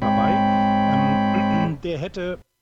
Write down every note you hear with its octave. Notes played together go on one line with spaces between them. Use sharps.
G#2 G#3 C4 C#5 G5 B5